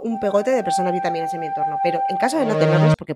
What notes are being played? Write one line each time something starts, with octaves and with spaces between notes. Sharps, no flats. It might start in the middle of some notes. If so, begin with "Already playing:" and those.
G5
D#3 C#5